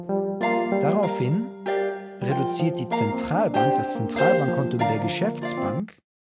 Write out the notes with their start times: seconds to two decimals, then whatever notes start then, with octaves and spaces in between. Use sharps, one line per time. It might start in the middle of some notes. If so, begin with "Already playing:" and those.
Already playing: F3
0.09 G3
0.41 A#3 F4 D5 F5 A#5
0.72 G3
1.03 A#4 F5 A#5
1.66 G4 A#4 D5 F5
2.22 G3
2.28 F3 F4 A#4 G5
2.60 F3
2.91 A#3 A#4 F5 A#5
3.12 C4
3.33 D4
3.54 D4 G4 C5 G5
3.75 C4
3.96 A#3
4.16 A#3 G4 C5 F5
4.48 F3
4.79 D3 A#4 D5 F5 A#5
5.00 F3
5.21 A#3
5.41 F4 D5 F5
5.58 C4